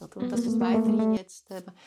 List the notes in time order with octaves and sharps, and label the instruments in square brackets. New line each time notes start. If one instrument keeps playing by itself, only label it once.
[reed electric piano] B3
A#3
A3
A#3
A3
G#3
A3